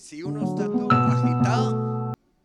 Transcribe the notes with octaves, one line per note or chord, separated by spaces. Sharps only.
D3
F#3
G#3
B3
B2 E6
B2
B3
B2
A3